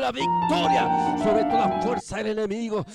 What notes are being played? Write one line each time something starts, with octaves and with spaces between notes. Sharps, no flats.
F3 A#5
A5
D4
G5
A#3 F#5
G5
D4 F#5
E5
F5
D4
G5
F#3
G#5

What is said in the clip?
la victoria sobre toda fuerza del enemigo.